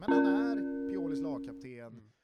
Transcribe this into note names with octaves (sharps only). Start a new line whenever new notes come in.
C#4 A#4